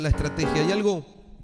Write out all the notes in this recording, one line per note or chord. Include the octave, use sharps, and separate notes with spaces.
F#1
G#3 A#3 B3 C#4 G4 G#4